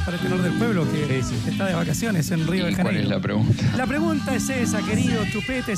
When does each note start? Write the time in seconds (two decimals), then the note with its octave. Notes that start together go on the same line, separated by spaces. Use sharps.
0.18 C3 F3 G#3 C#4 F#4
0.49 B2 F#3 A3 C4 D#4
0.81 G3 B3 D#4 G#4 B4
1.12 D#3 G3 B3
1.44 A2 E3 G#3 C4
1.75 F3 A3 C4
2.07 D#3 F#3 A#3 C#4
2.38 F2 D3 G3 C4 E4
2.69 D3 F#3 A#3
3.01 D3 G3 C4
3.32 D2 C3 E3 A3 C#4
3.64 D3 F#3 A3
3.95 G#2 F3 G#3
4.27 B2 G#3 C#4
4.57 F#3 A#3 D#4
4.89 A#2 F3 G#3 C#4